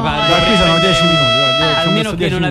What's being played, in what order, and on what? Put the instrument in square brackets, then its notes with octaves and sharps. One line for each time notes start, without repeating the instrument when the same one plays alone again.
[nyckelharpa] E5